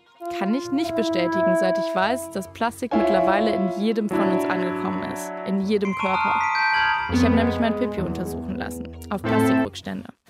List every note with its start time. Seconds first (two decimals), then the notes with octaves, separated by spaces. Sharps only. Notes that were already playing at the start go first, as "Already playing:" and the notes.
0.21 F4
0.84 E4
2.91 E4 F4 C#5 G#5
4.11 F#3 D4 E4
5.85 C6 C7 D7
5.99 A5 A#5 C#6 D#7
6.13 A5 A#5 D#6 F6 F#6
6.41 B6 D7
6.55 A5 G6
6.74 A#5 B5 D#6 F6 G#6 F#7
7.09 F2 B3
7.34 G#3
7.98 E2
9.24 A2 C4 A4 E5